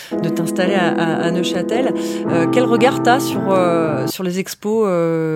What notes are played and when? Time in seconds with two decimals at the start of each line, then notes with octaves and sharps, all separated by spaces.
0.11 F3 G#3 B3 E4
0.64 F3 G#3 B3 E4
1.18 F3 G#3 B3 E4
1.71 F3 G#3 B3 E4
2.25 C3 E3 A3
2.77 C3 E3 A3
3.31 C3 E3 A3
3.84 C3 E3 A3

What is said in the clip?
de t'installer à, Neuchâtel. Euh, quel regard tu as sur, sur les expos